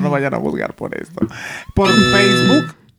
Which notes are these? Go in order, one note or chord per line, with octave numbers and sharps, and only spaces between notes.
B2 E6 A6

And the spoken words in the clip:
no vayan a juzgar por esto, por Facebook